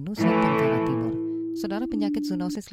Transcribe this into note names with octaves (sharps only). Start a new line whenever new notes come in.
A2 E3 A3 E4
E4
D4